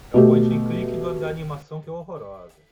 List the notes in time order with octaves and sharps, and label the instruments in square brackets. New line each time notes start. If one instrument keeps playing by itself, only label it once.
[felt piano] B2 A3 G4